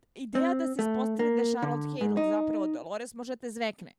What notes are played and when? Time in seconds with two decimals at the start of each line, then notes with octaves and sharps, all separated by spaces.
0.35 C4
0.79 A3
1.19 A#3
1.62 D3
2.01 G#2
2.17 D#4